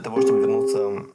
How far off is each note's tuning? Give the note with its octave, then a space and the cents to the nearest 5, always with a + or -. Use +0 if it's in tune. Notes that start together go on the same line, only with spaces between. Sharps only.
C4 +30 G4 +35